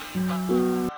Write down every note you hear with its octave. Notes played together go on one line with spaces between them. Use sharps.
F#3
B3 F#4